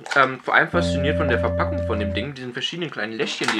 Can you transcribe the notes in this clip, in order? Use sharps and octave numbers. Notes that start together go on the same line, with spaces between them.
F2 D5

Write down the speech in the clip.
ähm, vor allem fasziniert von der Verpackung von dem Ding, diesen verschiedenen kleinen Läschchen, die